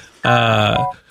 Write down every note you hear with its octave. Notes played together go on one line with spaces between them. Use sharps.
G5 C6 F#6 G6 A6
C#5 F#5 B5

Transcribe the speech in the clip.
uh,